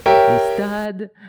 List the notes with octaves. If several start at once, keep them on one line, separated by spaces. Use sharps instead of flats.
G4 A#4 C#5 E5 G5